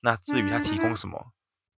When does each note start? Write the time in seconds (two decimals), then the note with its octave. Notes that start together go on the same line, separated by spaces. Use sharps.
0.28 D4
0.66 D#4
0.76 E4